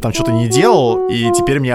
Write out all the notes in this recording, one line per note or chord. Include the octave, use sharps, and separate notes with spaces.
E4
F#4
F#4
F4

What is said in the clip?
там что-то не делал, и теперь мне